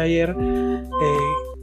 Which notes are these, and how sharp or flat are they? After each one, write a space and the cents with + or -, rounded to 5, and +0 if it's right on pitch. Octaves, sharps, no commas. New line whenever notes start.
B3 +5 G4 +0
C5 -40 C6 +0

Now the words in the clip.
ayer eh,